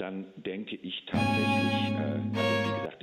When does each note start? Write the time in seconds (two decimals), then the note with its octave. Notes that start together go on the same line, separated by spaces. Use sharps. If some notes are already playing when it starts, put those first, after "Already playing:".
1.14 G#2 B2 A3 C#4 G#5
2.34 A#3 C#5